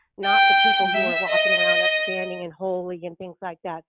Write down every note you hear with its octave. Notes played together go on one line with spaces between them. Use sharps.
G5
E5
D#5